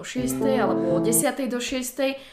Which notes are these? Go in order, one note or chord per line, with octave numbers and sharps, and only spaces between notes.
C3
A3
E4
E3